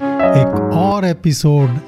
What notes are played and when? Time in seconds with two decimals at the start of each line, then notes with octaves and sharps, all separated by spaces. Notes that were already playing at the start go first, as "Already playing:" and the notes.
Already playing: C#4
0.19 E5
0.23 F#3 D#5
0.53 G#2